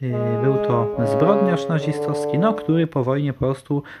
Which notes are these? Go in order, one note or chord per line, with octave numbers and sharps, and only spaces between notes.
G#3
C#3
D3